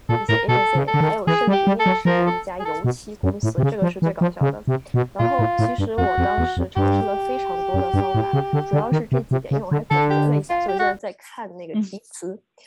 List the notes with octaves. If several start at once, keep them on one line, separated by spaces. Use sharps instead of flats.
A#2 A4
A2 A#4
B2 A4
C#3
A4
D3
D#3
E3 G#4
G3
G4
G3
A4
F#3
F3 A#4
A4
G#4
A4
B2
F#2
A2
C3
C#3
F3
E3
F3
C#3
C3
B2
A#2 F4
A2
A2
G2
F2 F#4
F2
E2
F2
G2 G4
F#2
G2
A2
C#3
D3
D3
D#3
C3
C3
C#3
D3
D3 A4
G4
F4
G4
F#4